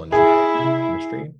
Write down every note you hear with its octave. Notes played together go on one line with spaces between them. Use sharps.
E4 G#4